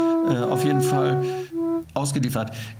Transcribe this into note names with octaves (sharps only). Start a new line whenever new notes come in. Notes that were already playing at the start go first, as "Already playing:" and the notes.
Already playing: E4
F#4
E4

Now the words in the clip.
äh, auf jeden Fall ausgeliefert.